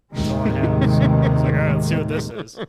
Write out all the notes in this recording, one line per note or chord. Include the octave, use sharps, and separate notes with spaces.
D#2 A2 C3 D#3 G#3